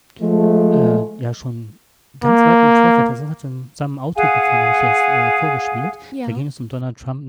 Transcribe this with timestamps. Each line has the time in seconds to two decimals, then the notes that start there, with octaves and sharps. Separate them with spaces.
0.22 F3 G#3 A3
2.24 A#3
4.15 G#4 F5 F#5 G#5